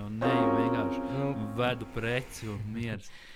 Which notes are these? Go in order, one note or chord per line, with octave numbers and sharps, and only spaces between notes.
C4 C#4 F4 F#4 G#4 A#4